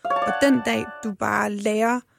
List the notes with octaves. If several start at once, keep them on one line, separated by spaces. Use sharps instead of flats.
F5
C#5
A5
D5
F#5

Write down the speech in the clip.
Og den dag, du bare lærer